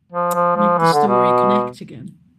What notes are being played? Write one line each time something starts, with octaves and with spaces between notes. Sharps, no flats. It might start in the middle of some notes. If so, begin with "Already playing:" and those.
F3
F3
F3
E3
D3
B2